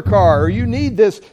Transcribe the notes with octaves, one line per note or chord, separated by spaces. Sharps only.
F1 F#2 A2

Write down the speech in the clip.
car, or you need this